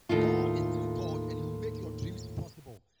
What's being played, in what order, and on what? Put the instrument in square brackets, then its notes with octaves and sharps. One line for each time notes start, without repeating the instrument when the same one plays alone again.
[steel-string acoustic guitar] D#2 A2 D#4 F4